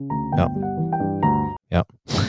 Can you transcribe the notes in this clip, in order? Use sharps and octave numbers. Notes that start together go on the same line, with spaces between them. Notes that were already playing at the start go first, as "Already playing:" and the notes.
Already playing: C#3
D2 A#5
G1 G5
G3
F#5
E3
G5
G2
D2 A#5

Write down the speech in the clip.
ja. Ja.